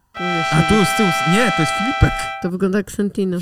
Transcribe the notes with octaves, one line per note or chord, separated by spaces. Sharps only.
E5 G5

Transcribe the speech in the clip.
Tu ja A tu z tyłu, nie, to jest Filipek. To wygląda jak Sentino.